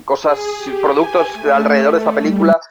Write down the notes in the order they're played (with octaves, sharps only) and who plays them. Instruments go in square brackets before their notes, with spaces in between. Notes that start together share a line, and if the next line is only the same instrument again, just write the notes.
[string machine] G#4
G4
G#5
A3
A3
G3